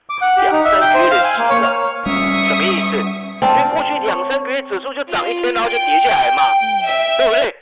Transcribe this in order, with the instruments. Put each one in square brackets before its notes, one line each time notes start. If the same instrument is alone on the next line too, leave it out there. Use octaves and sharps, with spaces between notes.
[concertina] D6
F#5
G4
D#4
E5
G5
C5
F5
G#5
A#3
C#5
F6
[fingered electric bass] G3 C#4 [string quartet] E5 C#6 D#6
[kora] C4 [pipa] D4 F4 A5
[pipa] C#5
[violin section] F4
G5
E5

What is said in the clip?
两三个月的习惯。什么意思？因为过去两三个月指数就涨一天，然后就跌下来嘛，嗯，对不对？